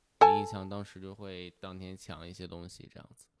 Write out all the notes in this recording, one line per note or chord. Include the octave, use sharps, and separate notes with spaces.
A4 G#5 A5